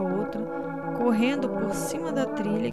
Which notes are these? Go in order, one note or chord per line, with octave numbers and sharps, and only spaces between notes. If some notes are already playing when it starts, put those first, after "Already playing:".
Already playing: C#4
E3
E3
C#4
C#4
E3
C#4
E3
G3
C#4
E3
E3
A3
D4
E3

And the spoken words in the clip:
outra correndo por cima da trilha